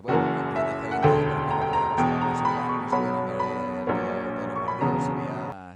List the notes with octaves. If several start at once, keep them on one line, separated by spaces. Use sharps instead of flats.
F#1 F#2 E3 A#3 F#4
E5
F#5
E1 D2 D3 G5
A#5
G5
A#5
E1 E2 B2 G5
A#5
B5
C#6
B1 B2 F#3 B5
B5
A#1 A#2 F#3 A#3
C#6
B5
E1 E2 C#3 F#3 B3 A#5